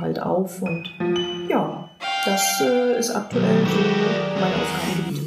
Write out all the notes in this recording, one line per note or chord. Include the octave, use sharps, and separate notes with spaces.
D#7
F3
F#7
F5 G5
B1 D#3 F#3 G#3 D#4 G4 C5
E4 F#4 G4 A4 B4
G#4 A#4 D5
E2 G#4 A#4 F#5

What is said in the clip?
halt auf und ja, das äh, ist aktuell so mein Aufgabengebiet.